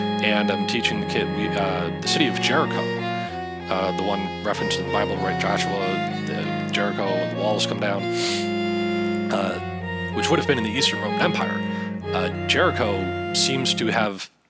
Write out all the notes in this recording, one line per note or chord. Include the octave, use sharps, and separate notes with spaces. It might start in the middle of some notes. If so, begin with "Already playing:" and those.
Already playing: G#2 F#3 G#4 G#5
F2 D#3 F#3 G#4 G#5
A#2 F#3 F#4 F#5
G#4 G#5
A#4 A#5
F4 F5
F2 F3 F#4 F#5
G#4 G#5
F2 C#3 F3 A#4 A#5
A#4 A#5
F#4 F#5
G#2 D#3 F#3 F4 F5
F#4 F#5
F4 F5
F4 F5
A#2 F3 D#4 D#5
C#4 C#5
F4 F5
G#2 F#3
F#2 F3 F#4 F#5
A#4 A#5
G#4 G#5
A#4 A#5
G#2 F#3 A#4 A#5
G#4 G#5
A#4 A#5
F#2 D#3 F#3 G#4 G#5
F4 F5
G#2 F3